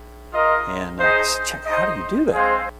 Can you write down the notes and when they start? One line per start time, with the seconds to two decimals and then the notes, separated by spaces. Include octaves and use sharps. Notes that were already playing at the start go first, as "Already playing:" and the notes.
0.32 F4 A#4 D#5
0.99 D#4 G#4 C5 D#5
1.66 D#4 C5 D#5
2.33 G#3 C4 G#4 C5 F5